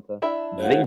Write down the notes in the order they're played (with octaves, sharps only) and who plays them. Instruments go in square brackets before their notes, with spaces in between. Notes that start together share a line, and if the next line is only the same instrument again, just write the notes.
[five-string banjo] D4 E4 E5
[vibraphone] F#4 F5 F#5